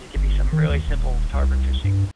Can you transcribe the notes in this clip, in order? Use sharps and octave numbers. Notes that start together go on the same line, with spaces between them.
G1
D#3
D2
D#1
C2
G2